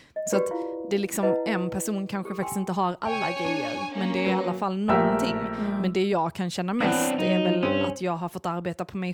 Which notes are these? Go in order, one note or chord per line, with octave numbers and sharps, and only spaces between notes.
D#5
F#4 G4 A#4 B4 C#5 D5
E4 F4 F5
E4 B4 D#5 F#5 A5 A#5
G4 A4
G5 G#5 C6 E6
C#5 G5 G#5
D4
A#3 C#4
F#3 B4
A#1 A3 G4 A#4 E5 E6
E3 B3 C4 D4
F#3 D#4
G2 C4 C#4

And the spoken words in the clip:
så att det är liksom en person kanske faktiskt inte har alla grejer, men det är i alla fall någonting. Men det jag kan känna mest är väl att jag har fått arbeta på mig